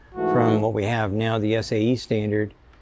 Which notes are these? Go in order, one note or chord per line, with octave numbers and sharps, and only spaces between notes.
G#2 E3 A3 D#4 F#4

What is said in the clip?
from what we have now, the SAE standard,